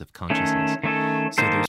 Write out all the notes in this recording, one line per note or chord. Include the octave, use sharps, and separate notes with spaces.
D#3 A3 C#4 A4
D#3 A3 C#4 A4
D#3 A#3 D#4 A4 C5